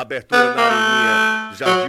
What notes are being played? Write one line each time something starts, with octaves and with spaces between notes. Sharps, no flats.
B3
A#3
A3
F#3